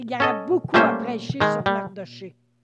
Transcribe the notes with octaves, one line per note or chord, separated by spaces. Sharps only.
C#4 A4 D#5
G3 A3 A#3 C#4 C5
D#3 G#3
G3